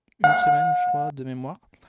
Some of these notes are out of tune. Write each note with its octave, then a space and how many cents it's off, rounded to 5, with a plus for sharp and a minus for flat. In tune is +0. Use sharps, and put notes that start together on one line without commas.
F#5 -45